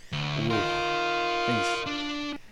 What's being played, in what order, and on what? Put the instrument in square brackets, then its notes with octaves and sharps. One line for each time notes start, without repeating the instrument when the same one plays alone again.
[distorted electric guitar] D2
[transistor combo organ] F4 [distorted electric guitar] A#4 D#5
[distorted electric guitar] D4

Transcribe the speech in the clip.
Ooh, things.